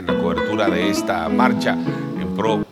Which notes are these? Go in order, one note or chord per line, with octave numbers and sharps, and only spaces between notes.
B2 F#3 A3 B4
A2 B4
E4
F#3 A3 C#4 E4
D#4
A2 E4
G#3 B3
E2
C#3 E3 A3
F#2
D#3 G#3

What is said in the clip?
en la cobertura de esta marcha en pro